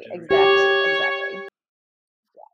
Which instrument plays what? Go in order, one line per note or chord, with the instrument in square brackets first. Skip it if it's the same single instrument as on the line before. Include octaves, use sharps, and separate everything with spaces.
[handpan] G4 [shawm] C#5